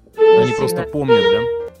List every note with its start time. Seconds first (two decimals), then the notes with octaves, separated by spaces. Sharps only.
0.18 A4
1.09 A#4